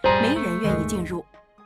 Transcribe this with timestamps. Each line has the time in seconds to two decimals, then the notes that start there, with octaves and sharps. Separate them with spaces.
0.04 D#1 G2 G3 G#4 C5 A#5
0.36 E1 A3
0.64 F#1 C#2 D#3 G#3